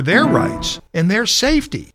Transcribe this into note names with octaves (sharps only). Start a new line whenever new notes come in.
A#2
C3
E3